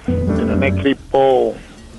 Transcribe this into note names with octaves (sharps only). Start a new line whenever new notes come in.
D#1 G#1 F2 B3
E1 G3 A3 D4
F#2